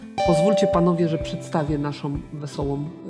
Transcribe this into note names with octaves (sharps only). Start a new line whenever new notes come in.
D5 G5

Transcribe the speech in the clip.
pozwólcie panowie, że przedstawię naszą wesołą